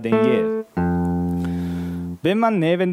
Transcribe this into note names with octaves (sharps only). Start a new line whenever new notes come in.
A3
F2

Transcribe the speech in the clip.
denn je. Wenn man neben